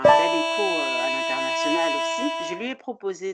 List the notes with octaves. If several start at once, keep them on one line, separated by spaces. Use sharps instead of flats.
E4 D5 A5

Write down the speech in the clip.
un bel écho euh, à l'international aussi. Je lui ai proposé